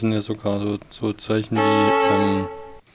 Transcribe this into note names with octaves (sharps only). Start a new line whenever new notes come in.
C#4 A4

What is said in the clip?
sind ja sogar so, so Zeichen wie, ähm,